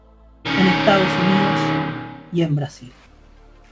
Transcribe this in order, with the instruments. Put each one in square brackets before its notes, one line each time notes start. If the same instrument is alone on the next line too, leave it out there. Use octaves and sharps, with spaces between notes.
[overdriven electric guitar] D#3 C#4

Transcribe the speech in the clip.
en Estados Unidos y en Brasil.